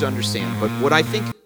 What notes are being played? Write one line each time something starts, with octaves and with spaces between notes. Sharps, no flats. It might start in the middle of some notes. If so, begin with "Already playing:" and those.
Already playing: G#2
A#2
G#2
A#2
A#2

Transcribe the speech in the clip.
to understand, but what I think